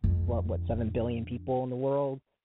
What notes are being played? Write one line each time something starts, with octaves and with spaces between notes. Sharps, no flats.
F2 D3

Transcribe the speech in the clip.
what what seven billion people in the world.